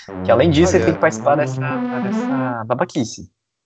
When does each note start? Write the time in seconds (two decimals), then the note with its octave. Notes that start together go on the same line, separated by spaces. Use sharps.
0.08 G2
0.14 F#2
0.27 G2
0.40 F#2
0.54 E2
0.68 F#2
0.85 G2
1.04 A2
1.22 B2
1.33 D#3
1.40 C3
1.57 C3
1.71 C4
1.75 B3
2.02 G3
2.11 A3
2.20 B3
2.29 C4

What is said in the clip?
Que além disso, você Olha- tem que participar dessa, dessa babaquice.